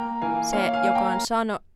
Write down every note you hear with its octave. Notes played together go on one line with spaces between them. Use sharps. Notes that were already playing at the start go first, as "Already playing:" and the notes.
Already playing: A#3 G5 A#5
E3 F5 G#5
A#3 C#5 F5
F5 G#5
A#3
G5 A#5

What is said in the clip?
se, joka on sano,